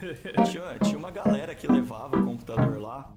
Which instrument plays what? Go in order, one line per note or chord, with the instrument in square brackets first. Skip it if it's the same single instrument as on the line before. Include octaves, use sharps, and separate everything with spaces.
[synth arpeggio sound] F#3 A#3 D#4 G4 A#4
C#3 E3 G#3
C#3 E3 G#3
G3 B3 E4 G4
G3 B3 E4 G4
C3 D#3 G#3 C#4